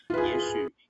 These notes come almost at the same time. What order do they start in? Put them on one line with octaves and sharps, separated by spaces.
F4 B4 G#4